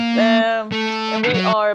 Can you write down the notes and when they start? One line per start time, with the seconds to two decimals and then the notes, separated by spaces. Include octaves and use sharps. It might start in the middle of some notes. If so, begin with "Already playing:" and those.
Already playing: A#3
0.72 A3
1.34 F#3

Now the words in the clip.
Um, and we are